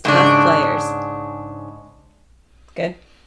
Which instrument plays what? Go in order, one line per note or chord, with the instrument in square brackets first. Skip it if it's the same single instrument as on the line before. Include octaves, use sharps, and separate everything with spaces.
[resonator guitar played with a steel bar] G#2 C#3 D4